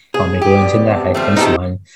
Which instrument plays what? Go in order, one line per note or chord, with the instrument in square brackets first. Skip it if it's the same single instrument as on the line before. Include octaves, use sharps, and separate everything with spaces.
[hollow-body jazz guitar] G#4
[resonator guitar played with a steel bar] G4
[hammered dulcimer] B2 D5 D6
C3 A5
[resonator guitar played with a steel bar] F3 G3 A3
[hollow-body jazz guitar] D#4 G4 A4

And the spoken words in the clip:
啊，美国人现在还很喜欢